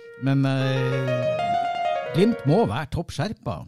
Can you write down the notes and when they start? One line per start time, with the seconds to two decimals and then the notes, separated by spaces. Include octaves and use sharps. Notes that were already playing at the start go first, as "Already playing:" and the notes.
Already playing: A#4
0.61 G#4
0.76 A#4
0.92 C#5
1.08 D#5
1.23 D#5
1.39 F5
1.54 F#5
1.65 F5
1.75 F5
1.85 D#5
1.96 C#5
2.06 B4
2.16 A#4
2.32 C#5
2.48 A#4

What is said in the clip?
men eh, Glimt må være topp skjerpa.